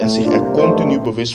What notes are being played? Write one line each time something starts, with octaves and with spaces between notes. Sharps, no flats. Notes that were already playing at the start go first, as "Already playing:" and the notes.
Already playing: A2 A3
C3 G3 A#3 D4 F4
G2 D#3 A3 A4 C5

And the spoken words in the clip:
en zich er continu bewust